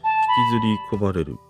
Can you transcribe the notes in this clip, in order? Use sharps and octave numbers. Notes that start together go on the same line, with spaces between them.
A5
B5